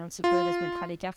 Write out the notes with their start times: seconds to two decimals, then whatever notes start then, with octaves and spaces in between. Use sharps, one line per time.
0.24 F4